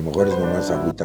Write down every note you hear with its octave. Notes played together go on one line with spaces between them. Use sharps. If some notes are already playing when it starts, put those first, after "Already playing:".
B2 G3 B4
C5
D4
D4
B2 G3 E4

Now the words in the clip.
mejor es nomás agüita